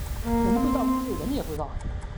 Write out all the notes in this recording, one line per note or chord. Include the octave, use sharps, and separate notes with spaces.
A#3
C4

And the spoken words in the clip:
我们会造工具，人家也会造。